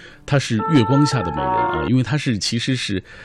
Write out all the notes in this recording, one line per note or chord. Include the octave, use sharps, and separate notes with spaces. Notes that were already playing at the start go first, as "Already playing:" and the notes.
A4
A4
G#5
F#3
F4
A#4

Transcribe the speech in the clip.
它是月光下的美人啊，因为它是其实是，